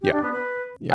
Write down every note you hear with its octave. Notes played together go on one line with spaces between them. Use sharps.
G4
D4
B3
B4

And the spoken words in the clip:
Yeah. Yeah.